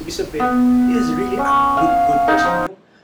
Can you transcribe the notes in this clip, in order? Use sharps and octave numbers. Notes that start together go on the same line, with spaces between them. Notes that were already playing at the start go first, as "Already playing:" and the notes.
B3
C#4
F5
D#4
F3